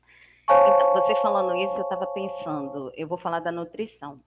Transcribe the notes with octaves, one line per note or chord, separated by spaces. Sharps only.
C5 C#5 F5 G#5 A5 C#6